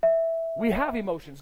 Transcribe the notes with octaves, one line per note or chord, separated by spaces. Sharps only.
E5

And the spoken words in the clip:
We have emotions.